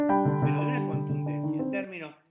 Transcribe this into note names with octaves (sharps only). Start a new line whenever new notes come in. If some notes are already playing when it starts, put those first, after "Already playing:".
Already playing: D4
G3 G5 B5
D3
D3
D4
G3
D3
D3
D4
D#3
C4